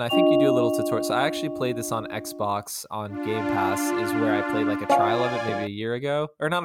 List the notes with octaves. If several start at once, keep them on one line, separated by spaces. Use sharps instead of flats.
D4 F4 D#5 G5 C#6 F7
D4 F4
C#4 F4 D5 F5 G#5